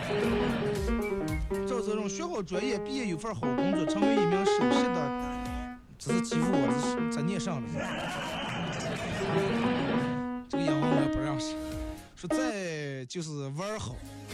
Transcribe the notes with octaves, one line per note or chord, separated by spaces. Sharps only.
G#3
A#3
G#3
B3
A#3
G#3
G3
A#3
G#3
G3
D#3
G3
G#3
B3
C#4
D#4
D#4
C#4
G#4
G4
G#4
B3
C#4
B3
A#3
A#3
B3
C#4
A#3
B3
B3
A#3
G3
E3
G3
A#3
B3
C#4
A#3
B3
C#4
D#4
B3
C#4
D#4
D#4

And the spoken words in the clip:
赵泽荣学好专业，毕业有份好工作，成为一名首席的。这是欺负我，这是在念上了。这个英文我也不认识。说再就是玩儿好，